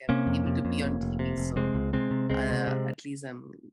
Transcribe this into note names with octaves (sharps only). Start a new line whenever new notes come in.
C3 A#3 C#4
F2
C3
F2
F1
F1
C3
F1
C3 G#3 C4
C#2
C3 G#3 C4
C3
C#2 G#3 C4
C3
C3